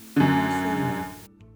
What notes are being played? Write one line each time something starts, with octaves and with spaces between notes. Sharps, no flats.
F#2 D3